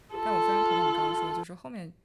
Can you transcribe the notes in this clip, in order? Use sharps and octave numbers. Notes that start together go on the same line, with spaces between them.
F4 A4